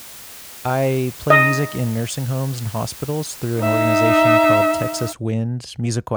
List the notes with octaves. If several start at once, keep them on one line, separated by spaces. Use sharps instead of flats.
D#5
D#4 E5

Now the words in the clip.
I play music in nursing homes and hospitals through an organization called Texas Wind Musical